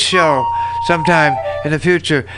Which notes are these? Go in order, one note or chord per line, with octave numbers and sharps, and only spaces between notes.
C#6
A#5
A5
G5
E5
D5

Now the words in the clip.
show sometime in the future.